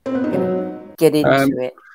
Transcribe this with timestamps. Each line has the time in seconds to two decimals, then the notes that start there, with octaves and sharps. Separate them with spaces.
0.06 C4
0.15 B3
0.24 D#4
0.33 F#3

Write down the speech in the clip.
you know, get into um, it?